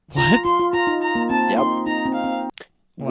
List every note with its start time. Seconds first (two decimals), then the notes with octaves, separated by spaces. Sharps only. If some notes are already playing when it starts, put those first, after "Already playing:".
0.17 F4 A#5
0.45 F4 C6
0.59 F4
0.73 F4 A#5
0.87 D#4
1.02 A#5
1.15 A#3
1.30 C4 A5
1.58 D#4 C6
1.87 D#4 A#5
2.06 C4
2.15 F5
2.24 C4